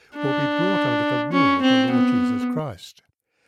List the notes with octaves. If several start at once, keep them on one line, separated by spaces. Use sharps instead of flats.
D4
C#4
C4
B3